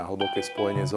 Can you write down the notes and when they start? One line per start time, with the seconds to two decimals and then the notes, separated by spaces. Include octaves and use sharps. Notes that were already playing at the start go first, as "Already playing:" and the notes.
0.21 G5
0.36 B4
0.58 E4
0.75 C#3